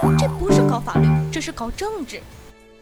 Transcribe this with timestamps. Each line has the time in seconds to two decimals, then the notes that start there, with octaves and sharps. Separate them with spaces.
0.02 D#2
0.49 D3 G3
0.95 D#2